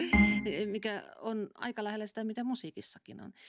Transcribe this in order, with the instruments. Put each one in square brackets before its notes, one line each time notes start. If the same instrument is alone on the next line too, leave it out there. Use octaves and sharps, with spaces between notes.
[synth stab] C2 G#3 C7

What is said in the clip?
mikä on aika lähellä sitä, mitä musiikissakin on.